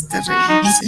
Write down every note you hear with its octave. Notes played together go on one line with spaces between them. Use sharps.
G#5
F#4
D#4
G#5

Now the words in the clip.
terrible. Y, sí.